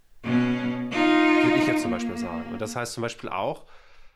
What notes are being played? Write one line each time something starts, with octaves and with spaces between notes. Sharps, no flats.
B2 C#4
D#4 F4
A#3